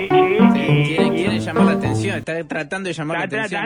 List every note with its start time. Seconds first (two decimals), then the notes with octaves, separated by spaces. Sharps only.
0.10 D3 F#4
0.39 G3 A#3
0.68 D3
0.98 G3 A#3
1.27 A2
1.56 G3 A#3
1.85 A2